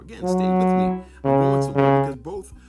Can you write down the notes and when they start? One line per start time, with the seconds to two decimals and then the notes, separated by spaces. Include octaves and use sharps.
0.23 F#3
1.25 C#3
1.75 C#3